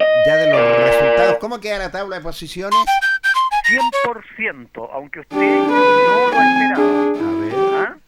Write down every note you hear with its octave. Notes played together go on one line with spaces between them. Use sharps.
D#5
A#4 D5
C6
G5
G6
G6
C6
G#5
A#6
A#5
C#5
D4 G4
B4
C4 G#5
D4 G#4
E4
G4